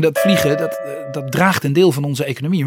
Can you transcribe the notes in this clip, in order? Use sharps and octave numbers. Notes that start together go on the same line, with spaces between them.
C#5 D5 E5